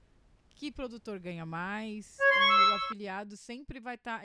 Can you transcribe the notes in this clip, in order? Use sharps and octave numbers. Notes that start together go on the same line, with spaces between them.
C#5
C6
C#6
E6